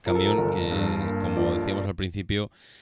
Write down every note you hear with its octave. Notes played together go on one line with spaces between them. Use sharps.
F3 A#4
A4
A#4
G1
G2
A#3
F3 D5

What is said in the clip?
camión que, como decíamos al principio,